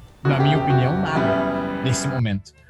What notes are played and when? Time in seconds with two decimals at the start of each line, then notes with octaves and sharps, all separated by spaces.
0.25 F#1 E2 C#3 F#4
0.40 G4
0.55 G4
0.70 F#4
1.15 F#2 E3 G3 B3